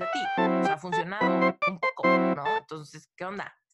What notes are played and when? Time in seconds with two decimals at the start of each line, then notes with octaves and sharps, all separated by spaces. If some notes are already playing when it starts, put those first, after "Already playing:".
0.01 E5
0.13 F#5
0.25 G5
0.37 F#3 C4 E4 A4 A5
0.65 G4 G5
0.92 A4 A5
1.20 F#3 C4 E4 B4 B5
1.41 C5 C6
1.62 D5 D6
1.83 C5 C6
2.03 F#3 C4 E4 C5 C6
2.45 A4 A5